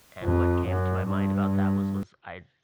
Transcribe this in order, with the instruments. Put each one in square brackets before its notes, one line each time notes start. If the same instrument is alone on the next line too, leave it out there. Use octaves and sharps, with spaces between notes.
[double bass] F2
F#2
G2